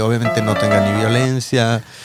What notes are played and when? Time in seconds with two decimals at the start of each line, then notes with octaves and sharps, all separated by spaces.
0.25 F3 E5
0.48 C#4
0.56 D5
0.71 A#3 E5
0.95 A#2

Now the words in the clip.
obviamente no tenga ni violencia,